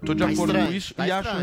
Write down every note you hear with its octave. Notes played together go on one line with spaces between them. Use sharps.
E2 D#3 G#3 D#4 F#4
D#3 G#3 D#4 F#4